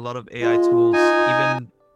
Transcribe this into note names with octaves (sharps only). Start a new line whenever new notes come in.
G#3 F4
D#4 G#5